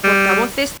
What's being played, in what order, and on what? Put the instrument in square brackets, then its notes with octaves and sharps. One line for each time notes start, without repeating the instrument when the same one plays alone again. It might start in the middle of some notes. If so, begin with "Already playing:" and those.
[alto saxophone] G3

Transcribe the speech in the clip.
portavoces